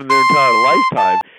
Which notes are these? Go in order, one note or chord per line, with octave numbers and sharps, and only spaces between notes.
C6
A5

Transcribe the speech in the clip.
in their entire lifetime.